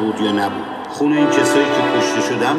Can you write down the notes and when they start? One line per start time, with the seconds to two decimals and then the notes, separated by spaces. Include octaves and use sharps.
0.10 C4
1.14 D4 E4 F#4 B4